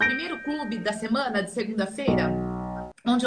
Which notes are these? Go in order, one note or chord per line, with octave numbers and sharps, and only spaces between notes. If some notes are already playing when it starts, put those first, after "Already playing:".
G6 A#6 D7
B1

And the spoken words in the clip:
primeiro clube da semana, de segunda-feira? Onde